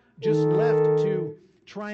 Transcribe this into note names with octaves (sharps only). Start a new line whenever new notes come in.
D#3 A4